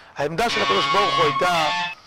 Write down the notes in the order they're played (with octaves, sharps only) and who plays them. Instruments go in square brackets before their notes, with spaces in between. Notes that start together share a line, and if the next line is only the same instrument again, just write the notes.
[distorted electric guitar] C#3 [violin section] C#6
[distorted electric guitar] F5 A5